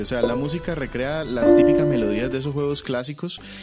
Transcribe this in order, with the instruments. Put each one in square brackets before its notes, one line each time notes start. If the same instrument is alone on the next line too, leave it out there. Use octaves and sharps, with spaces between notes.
[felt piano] B4
D4 F4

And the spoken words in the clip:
O sea, la música recrea las típicas melodías de esos juegos clásicos